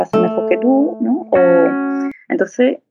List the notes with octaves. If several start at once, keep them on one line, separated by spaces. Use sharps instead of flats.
A3
C#4 F#4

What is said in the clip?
hace mejor que tú, ¿no? O entonces,